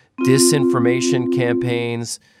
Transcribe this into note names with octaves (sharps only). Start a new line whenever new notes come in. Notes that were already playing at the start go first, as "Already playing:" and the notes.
C4 F4